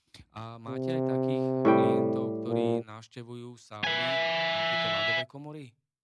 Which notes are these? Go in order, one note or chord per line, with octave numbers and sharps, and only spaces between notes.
C3
A2 G3 G5
A#2
E5 G#5